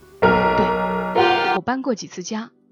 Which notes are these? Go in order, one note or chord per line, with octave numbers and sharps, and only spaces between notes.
B1 A#4 F6
F4 G4 A#4 F#5